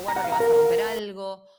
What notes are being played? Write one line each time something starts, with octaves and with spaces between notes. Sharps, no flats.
A#5
F#5
F5
A#5
A#4